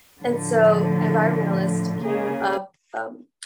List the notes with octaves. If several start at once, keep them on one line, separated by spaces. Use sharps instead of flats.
A2 D3 F3
C#3 A#3 G#4